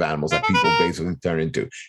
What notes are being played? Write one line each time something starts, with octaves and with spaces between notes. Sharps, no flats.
F4
A4
B4
A#4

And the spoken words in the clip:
animals that people basically turn into